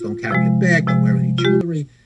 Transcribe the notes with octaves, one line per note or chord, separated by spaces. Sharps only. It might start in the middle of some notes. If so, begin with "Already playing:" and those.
Already playing: F4
C3 F3 G#3
C3 F3 G#3
F4
G#3 G4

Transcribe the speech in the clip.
Don't carry a bag. Don't wear any jewelry.